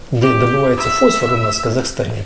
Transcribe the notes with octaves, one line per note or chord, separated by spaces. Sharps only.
G4
E5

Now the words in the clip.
где добывается фосфор у нас в Казахстане,